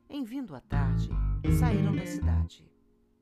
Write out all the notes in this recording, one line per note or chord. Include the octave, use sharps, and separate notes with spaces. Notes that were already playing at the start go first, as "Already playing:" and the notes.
A1
G1
G#1 E2 D#3
G#2 D#3 G3
F3 D4
E2